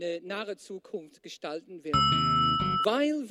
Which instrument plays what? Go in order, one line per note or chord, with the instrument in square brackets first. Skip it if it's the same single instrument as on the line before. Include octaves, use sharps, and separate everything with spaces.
[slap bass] C#2 [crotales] E6
[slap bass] D#2 C3 D#3
G1 F#3